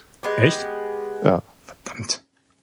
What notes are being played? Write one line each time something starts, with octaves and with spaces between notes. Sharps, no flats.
G#3 B3 G4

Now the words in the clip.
Echt? Ja. Verdammt.